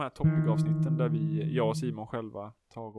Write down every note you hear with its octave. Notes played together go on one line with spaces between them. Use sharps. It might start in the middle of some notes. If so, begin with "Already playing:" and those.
D#3 E3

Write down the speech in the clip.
här topic-avsnitten där vi, jag och Simon själva tar